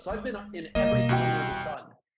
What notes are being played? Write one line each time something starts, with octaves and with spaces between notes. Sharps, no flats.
G#3
C#3 G3 A#3 D#5
B2 E3
C2 F#4 G5
F2